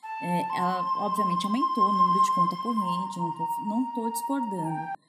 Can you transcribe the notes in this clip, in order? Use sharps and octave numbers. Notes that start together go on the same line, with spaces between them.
A5
C6
A#5
G5